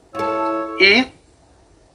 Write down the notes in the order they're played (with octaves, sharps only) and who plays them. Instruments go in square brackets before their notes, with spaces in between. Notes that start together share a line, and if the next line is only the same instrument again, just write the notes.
[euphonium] E4 [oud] F4 A4 [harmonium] C#5 [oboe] E6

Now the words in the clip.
E,